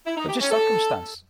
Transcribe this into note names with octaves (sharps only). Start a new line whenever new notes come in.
E4
D#4
G4
C#4
A4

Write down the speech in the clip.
It was just circumstance.